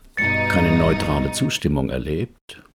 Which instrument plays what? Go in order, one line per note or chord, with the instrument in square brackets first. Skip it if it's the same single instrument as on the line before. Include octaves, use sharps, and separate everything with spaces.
[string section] G2 B2 D#4 [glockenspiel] A6 C#7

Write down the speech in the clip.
keine neutrale Zustimmung erlebt,